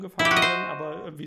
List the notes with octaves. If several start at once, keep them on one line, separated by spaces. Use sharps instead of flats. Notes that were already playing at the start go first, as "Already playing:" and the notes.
E4
G4
F#4
D#5
C5